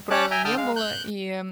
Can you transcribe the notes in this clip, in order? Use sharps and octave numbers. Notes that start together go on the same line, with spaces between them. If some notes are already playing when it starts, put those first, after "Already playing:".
C#4 G4 C#5 A5 D6 F#6
E5 G5 G#5 A#5
D3 G5 A5 D#6 F6
G#3 F5
F#6 G6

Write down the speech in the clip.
правила не было, и